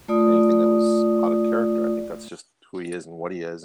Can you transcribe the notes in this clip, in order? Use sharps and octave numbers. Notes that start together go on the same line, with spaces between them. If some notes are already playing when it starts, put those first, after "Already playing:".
A3 F4 D5 D#6